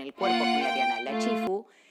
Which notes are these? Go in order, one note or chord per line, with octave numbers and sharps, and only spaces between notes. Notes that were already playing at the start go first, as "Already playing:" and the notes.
A#3 F4 F#5
G5
A3 F4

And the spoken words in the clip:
el cuerpo es muy ariana. La Chifu